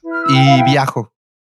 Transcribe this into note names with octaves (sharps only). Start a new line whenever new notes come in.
E4 B4
F6
E6
G5
E4 B4 F5
G5